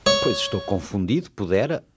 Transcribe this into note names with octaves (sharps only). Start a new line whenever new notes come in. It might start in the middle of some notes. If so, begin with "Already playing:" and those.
C#5